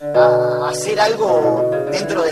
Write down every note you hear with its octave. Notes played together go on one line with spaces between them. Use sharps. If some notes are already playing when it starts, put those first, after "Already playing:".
Already playing: D3
B2
B2
A2
B2
B2
C#3
D3
E3